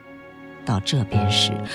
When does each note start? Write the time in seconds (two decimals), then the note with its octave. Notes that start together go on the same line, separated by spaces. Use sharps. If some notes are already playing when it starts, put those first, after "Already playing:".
1.12 G#2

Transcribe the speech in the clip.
到这边时，